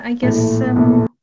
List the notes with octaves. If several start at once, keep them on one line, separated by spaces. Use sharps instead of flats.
A#1 A2 E3 A3
A#1 A2 E3 A3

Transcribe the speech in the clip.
I guess um,